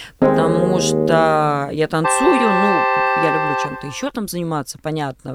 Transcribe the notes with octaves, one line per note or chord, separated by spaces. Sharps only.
D#2 G#3 C4
G4 C5 A5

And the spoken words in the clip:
Потому что я танцую, ну, я люблю чем-то еще там заниматься, понятно.